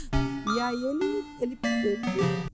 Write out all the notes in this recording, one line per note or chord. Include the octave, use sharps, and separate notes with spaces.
C3 C#4
D6 D#6 F6
D4
A#3 D5 B6
F#3 B3
C#3 F3 G4